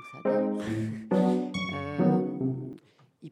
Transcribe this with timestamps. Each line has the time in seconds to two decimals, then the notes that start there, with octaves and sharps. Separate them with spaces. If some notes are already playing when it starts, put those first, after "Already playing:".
Already playing: D6
0.25 G#3 C4 D#4
0.67 A2
1.11 F#3 B3 D4
1.54 F#2 C#6
1.99 D#3 F#3 B3
2.41 C3